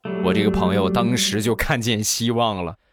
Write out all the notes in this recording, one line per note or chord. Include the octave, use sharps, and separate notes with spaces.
F#3 G3 A3